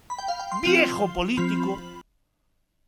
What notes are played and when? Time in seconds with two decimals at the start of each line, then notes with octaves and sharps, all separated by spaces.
0.10 B5
0.19 G5
0.28 F5
0.40 G5
0.52 C6
0.65 F3 C4 F4
1.37 F3 C4 F4 B5